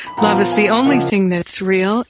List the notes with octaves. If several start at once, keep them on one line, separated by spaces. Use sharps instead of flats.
B5
A#2 F3 B3 F4 F#5 A#5
F5 G#5
C#3 F3 A#3 F4 D#5 F#5